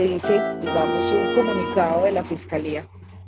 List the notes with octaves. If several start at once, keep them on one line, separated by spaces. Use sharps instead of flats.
A1 G4 E5 F#5
A#2 D#4 A#4 G5
C#3
B1 B5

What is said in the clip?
dice, digamos, un comunicado de la fiscalía,